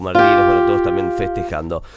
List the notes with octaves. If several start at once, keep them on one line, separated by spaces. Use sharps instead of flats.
F4 G4